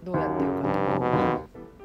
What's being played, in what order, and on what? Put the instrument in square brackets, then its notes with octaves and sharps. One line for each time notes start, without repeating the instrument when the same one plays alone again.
[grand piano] D#2
[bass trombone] F#2
[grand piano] C#3
[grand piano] F1 [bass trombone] G2
[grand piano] F1
[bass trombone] B2
[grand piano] D#2